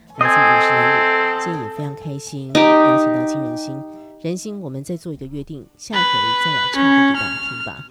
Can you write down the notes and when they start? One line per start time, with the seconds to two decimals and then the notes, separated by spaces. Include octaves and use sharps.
0.21 C4 A4 D#5 G#5
2.55 D#4 G4
5.94 B4
6.76 C#4
7.17 F6